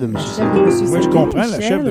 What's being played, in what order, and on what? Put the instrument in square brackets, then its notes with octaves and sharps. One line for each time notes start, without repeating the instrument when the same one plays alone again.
[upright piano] F1
F2 D#3 G#3
[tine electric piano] G4
[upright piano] C3 [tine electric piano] F4
[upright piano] D#3 G3 C4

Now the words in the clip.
de M. Séguin. Moi, je comprends la chèvre de.